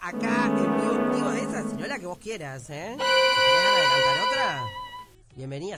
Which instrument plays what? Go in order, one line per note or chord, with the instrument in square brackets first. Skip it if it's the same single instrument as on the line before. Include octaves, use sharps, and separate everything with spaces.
[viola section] D#3 G#3 A3 B3 C#4
[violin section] C5 F#6 D7 [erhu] B5